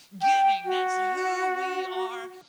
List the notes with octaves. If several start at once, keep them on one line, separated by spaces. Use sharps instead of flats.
G5
F#4